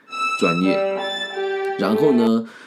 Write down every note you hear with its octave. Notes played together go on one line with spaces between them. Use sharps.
E6
G3
A6
G4
A3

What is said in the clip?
专业？然后呢，